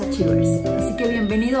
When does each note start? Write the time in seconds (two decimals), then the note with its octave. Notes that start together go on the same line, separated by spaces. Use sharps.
0.01 C#4 C5
0.21 A#2 E3 E4 C#5
0.64 C4 E4 G4 D5 E5
0.98 A#6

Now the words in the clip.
Achievers. Así que bienvenido